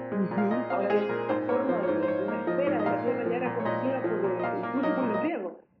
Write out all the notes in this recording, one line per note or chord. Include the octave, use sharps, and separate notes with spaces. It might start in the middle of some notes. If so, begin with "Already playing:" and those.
Already playing: A#2 C4
G#3
A#2
F5
A#2 D#5
C4 F5
G#3 G#4
A#2 A#4
G#2 C5
A#3 C#5
F3 C5
C#5
G#2 C5
C5
G#2 C#5
A#3
F3 D#5
G#2
D#5
A#2 F5
C4
F3
A#2
C#5
A#2 D#5
C4
F3
A#2
D#5
A#2 F5
A#3
F#3 D#5
A#2
D#5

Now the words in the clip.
Uh -huh. Ahora bien, esta forma de, de, una esfera de la Tierra ya era conocida por eh, incluso por los griegos,